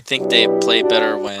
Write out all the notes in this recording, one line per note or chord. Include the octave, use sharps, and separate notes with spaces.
B2 F#3 B3 D4 E4 G4
D4 F#4